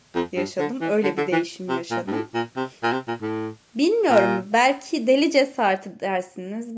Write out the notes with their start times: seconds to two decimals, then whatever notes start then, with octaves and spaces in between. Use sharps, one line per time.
0.15 F2
0.36 G2
0.59 D3
0.81 E3
1.03 D3
1.17 D3
1.32 E3
1.69 C3
1.91 A#2
2.07 G2
2.13 A2
2.34 A#2
2.56 C3
2.83 A#2
2.93 C3
3.08 A#2
3.22 A2
4.10 A#2